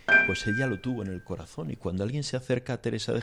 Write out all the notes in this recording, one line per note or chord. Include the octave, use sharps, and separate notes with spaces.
G6 D7